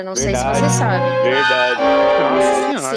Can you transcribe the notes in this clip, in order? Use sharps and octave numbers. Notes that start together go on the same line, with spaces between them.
B1 A#2
B2 F#3 A#3 F#4
C#4 C5 G#5
A5 D#6 F#6 G6
C#4 G#4 A#4 C5 D5 G5
C4 G4 G#4 D5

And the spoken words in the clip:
Eu não sei se Verdade. vocês sabem. Verdade. Nossa senhora.